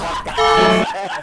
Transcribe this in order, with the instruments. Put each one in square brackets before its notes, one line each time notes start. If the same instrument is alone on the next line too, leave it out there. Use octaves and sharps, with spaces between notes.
[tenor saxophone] A4 [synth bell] F5 G#5 D6
[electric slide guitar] F3 F#3 A3 [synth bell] E5